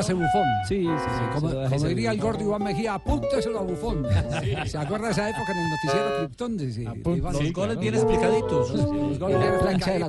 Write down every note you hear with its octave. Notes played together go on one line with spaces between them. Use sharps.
F#5
A#3 C4 F#4 B4
C#3
D#3
G4
A5
A#2
C#5
A4
F#2
D3
D3
D5
A#2
A5
C#3
A#3 A4
B2 A4 B4
D4
A2 F3 F#4 C#5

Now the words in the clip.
hace Bufón. Sí, sí, sí. como lo diría el gordo Iván Mejía, apúnteselo a Bufón. ¿Se acuerda de esa época en el noticiero Krypton? Los sí, goles claro. bien La- explicaditos. Los, los goles bien plancha de la.